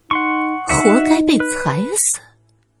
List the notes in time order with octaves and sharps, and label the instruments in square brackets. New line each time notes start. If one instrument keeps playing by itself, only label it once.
[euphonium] D#4 [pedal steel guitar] F#5 C6 C#6
[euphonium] D#4 [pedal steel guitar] F#4 E5 F#5
[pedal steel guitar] B4